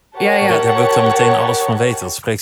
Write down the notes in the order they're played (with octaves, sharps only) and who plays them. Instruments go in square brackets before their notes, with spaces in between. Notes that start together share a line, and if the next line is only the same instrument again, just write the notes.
[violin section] G4 A#4 C#5 F#5 A5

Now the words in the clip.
ja, ja. Daar, daar wil ik dan meteen alles van weten. Dat spreekt